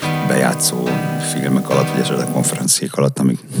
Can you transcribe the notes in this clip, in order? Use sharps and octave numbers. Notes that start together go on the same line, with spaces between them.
D#3 G3 B3
D#3 G3 B3
D#3 G3 B3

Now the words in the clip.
bejátszó filmek alatt, vagy esetleg konferenciák alatt, amik,